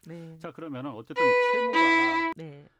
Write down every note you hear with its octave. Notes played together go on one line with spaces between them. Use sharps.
B4
E4